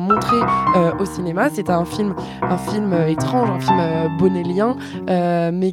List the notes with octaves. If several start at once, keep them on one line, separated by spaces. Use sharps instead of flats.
E6
C2
D#6
C2
C#6
D#3 C6
D#2
D#3
D#3
D#2
D#2
C2
C2
C2
D#3
C3
C3
F#2 A5
F#2
C#3
C#3
F#2
F#3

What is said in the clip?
montré au cinéma. C'est un film, un film étrange, un film bonélien, mais